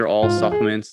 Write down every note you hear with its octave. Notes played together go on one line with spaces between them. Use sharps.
G#2 F4
F3
G#4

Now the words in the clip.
are all supplements.